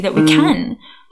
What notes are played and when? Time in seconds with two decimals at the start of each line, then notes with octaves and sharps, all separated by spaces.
0.17 D#3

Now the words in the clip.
that we can,